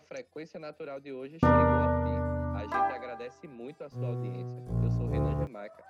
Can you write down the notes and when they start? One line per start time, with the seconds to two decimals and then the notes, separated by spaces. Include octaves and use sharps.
1.43 E2 C3 B3 D4 A#4
2.72 E4 G4
3.93 B2
4.68 A#1
5.09 D2